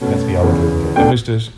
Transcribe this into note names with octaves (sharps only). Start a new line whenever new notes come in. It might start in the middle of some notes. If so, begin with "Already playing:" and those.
Already playing: B2 A3 C#4
E2 C#3 E3
B2 A3 D4 G5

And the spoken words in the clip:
Ganz wie Arbeitslosengeld. Richtig.